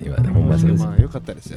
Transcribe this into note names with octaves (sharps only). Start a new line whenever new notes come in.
B2
F#3
G#2
G2
E3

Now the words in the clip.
今ねほんまそうです。まあよかったですよ。